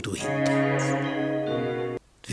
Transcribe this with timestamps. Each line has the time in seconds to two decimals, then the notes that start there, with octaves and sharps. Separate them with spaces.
0.19 C#3 D#4 G#4 D#5 F#5
0.62 D#4 G#4 B4 F5
1.04 D#4 G#4 D#5 F#5
1.46 B2 C#4 F#4 A#4 F5